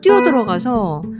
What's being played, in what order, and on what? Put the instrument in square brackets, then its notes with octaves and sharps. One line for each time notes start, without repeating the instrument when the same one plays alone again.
[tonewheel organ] B3 B4